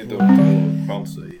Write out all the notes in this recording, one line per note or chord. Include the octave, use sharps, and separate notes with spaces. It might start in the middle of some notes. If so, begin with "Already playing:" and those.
G3
C4
D#3